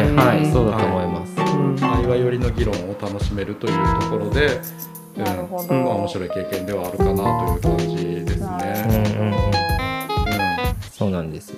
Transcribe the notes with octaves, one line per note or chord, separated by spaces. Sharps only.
D#3 F#3 D4
G#2 G4 A4
D#2 F#3 G3 A#4 A5
C4 F#4 D5 A5 C6
C3
E3 A#3 E4
D#5
F#3 G4
D#2 A#2 F5 A5 B5 C6
E3 F4 G#4
G5
B4
G#5
C4
G#4
F5
G#5
B3